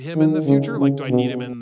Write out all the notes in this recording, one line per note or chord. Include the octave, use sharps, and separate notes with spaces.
D#3
C#3
C#3
B2